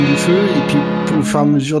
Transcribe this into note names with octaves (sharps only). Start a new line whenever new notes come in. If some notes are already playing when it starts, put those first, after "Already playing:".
Already playing: F2 C#3 F3 G#3 B3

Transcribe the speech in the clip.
des feux et puis au fur et à mesure